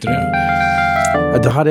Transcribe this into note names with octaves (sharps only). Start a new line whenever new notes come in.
E2 D3 G3 F5
G5
F5
G5
F5
E5
E2 D3 F3 D5